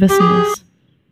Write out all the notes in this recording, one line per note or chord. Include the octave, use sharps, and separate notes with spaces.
G4
G#4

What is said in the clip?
wissen das.